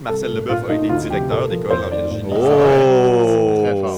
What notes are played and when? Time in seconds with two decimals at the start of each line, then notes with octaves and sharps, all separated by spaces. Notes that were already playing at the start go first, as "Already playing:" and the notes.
0.08 C2 A4
0.30 A#2 A3
0.49 A#2 F4
0.69 A3 D#4
0.89 D2 F4
1.10 C3 F3 G4
1.30 A#2 A4
1.50 F3 A#3
1.70 F2 C5
1.90 D#3 D5
1.95 A3
2.10 A2 D5
2.31 A3 D#5
2.46 D5
2.51 A#2 D#5